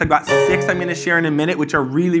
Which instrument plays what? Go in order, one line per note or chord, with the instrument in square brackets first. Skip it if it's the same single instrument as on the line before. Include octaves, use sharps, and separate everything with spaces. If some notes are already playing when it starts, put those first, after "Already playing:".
[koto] C#3 D5 A#5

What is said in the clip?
I've got six I'm going to share in a minute, which are really,